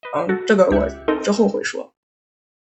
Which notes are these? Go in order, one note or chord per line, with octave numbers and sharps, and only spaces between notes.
B4 D#5
F#4 A4
C#2 G4 E5 F#6 C#7
C4 D#4 A4 A#4 D#5